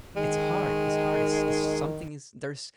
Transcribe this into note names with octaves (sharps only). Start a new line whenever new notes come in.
D#3 G#3